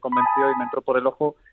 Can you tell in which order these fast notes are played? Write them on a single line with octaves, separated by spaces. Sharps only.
B5 D#6 A5 G#5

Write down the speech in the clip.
convenció y me entró por el ojo